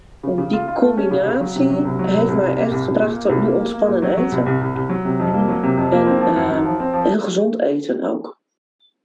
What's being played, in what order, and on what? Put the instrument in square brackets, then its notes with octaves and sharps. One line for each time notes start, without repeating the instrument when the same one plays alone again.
[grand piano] C#3
C#3
F4
F4
A3
C#4
C#3
C#3
F#3
C3
F#3
C2
F#3
C2
C2
C2
A#3
C2
C2
A#2
A#3
C2
A#3
A#3
A#3
A#2
F#3
F#3
C2
C2
C2
C2
F#3
C3
F2
A#3
F#3
C3
F2
A#3
C4
F3
F#2
F#2
F3
C4
F3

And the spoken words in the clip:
En die combinatie heeft mij echt gebracht tot nu ontspannen eten. Mm. En um, heel gezond eten ook.